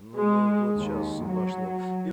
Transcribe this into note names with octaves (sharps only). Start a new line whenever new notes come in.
G#3
D#2
F#3